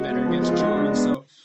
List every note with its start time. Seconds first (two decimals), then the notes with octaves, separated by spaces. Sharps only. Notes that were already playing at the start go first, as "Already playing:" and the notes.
Already playing: G#3 F#4
0.09 B3
0.26 F3
0.42 G#3
0.48 F4
0.59 G#3 F#4
0.75 D4
0.91 B3